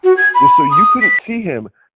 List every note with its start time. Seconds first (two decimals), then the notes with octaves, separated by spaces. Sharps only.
0.04 F#4
0.17 G#6
0.34 B5
0.71 D#6
1.01 B6